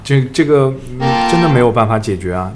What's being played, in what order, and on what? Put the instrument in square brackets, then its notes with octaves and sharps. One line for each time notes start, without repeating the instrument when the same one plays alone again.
[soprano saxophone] A#3 [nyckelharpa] F4 A4 [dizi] G5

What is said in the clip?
这这个真的没有办法解决啊！